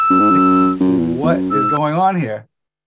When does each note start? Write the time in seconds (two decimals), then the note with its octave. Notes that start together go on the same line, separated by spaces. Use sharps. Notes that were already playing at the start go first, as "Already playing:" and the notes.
Already playing: E6
0.10 F#2
0.20 G#2
0.30 F#2
0.80 F#2
0.99 E2
1.23 E2
1.33 F#2
1.51 G#2 E6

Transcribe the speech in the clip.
Like, what is going on here?